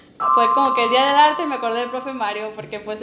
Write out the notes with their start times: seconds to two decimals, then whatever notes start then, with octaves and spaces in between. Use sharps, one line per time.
0.20 C6 D6 E6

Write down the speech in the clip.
fue como que el día del arte y me acordé del profe Mario, porque pues